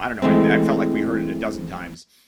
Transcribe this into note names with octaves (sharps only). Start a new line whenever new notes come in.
E3 G#3 A3 C4